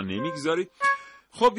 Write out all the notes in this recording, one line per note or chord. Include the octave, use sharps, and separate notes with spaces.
C5
C#5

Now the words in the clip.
نمی‌گذارید. خب